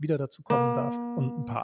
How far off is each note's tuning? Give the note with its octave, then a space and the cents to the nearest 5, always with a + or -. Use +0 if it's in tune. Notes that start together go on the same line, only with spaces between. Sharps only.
A#3 +40